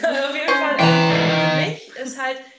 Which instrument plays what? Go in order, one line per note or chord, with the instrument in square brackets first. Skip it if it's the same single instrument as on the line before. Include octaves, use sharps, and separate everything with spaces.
[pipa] C#4 C5
[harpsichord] E3 B4 [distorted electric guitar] G5 A#5
[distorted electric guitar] D2 G#2
D#3